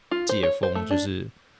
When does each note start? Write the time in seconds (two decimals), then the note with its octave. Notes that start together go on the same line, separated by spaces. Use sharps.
0.11 F4
0.29 C5
0.43 C#5
0.63 C5
0.75 A3
0.91 D4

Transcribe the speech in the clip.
解封，就是。